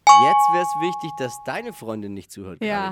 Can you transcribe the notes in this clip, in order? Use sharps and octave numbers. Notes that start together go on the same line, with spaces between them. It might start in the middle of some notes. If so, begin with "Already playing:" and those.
G#5 C#6